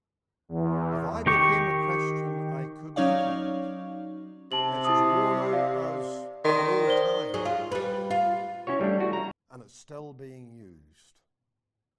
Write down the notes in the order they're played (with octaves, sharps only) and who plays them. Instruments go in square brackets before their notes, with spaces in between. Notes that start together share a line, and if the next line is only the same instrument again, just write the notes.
[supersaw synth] E2
[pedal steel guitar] D#3 G4 C#6
[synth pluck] F#3 C#4 D#4 C#5 D5 F5
[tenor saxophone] C3 [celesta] A5 F#7
[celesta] E4 A5 D#6
D5 F5
[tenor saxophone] D#3 [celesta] D5 C6
[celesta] C5 D5 G7
[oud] F#3 G#4
F4
G3 B4
F4
[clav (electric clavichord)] C#4 E4 F#4 C#5
G3 A3 D4
E4 F#4
A#5